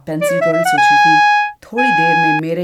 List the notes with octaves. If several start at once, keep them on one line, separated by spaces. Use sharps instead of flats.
D5
C#5
E5
E5
F#5
G#5
G#5